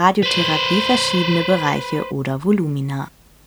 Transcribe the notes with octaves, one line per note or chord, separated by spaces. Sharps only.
B4 C5